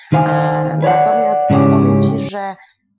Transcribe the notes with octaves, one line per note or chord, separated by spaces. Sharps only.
D#3 D#4 C5 F5 G#5
B4 C#5 D5 F#5
G#2 C#3 E3 C#4 G4